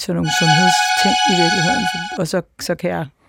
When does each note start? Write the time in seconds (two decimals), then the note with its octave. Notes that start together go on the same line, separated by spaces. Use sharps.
0.22 F#5 G#5 F#6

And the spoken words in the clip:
sådan nogle sundhedsting i virkeligheden, for, og så, så kan jeg